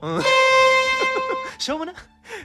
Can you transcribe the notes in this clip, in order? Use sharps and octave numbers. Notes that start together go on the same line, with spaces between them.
C5